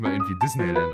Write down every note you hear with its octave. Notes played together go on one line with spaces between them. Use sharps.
C#4
D#6
A5
F3
B4